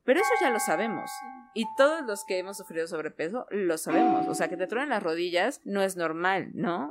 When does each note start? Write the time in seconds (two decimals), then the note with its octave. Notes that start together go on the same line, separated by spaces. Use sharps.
0.17 G5 G#5 C#6 G6 C7 C#7
1.63 A5
3.89 C#4 D4 E4 G4 F5 F#5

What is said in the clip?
Pero eso ya lo sabemos. Y todos los que hemos sufrido sobrepeso lo sabemos. O sea, que te truenen las rodillas no es normal, ¿no?